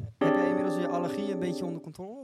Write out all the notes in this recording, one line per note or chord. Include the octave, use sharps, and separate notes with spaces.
C4 D4 G4 G#4 C#5 D5